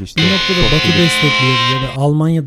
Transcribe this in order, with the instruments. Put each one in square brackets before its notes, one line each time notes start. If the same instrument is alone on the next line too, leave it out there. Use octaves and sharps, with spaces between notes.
[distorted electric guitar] C5 F#5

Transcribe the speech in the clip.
işte. Bir noktada Batı destekli ya da, ya da Almanya